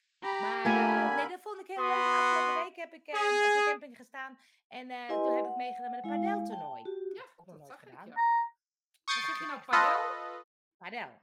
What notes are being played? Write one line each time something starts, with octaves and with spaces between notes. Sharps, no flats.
G4 A#5 B5
D3 A3 A#3 F4 A#4 G#5 B5
B3 F#4 B4 C6 D#6
G#4
E4 G4 B4 D#5 G#5 C6
F#5
G#3 E4 F5
G5 A5
F#4 G4
A#5
C#6 D#6 G6 A6 C7 D7
F4 A4 B4 D#5